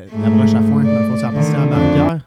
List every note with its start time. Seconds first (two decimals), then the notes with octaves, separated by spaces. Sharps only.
0.11 G#2 A3
0.86 D5
1.32 D3 D#3
1.73 F2 D4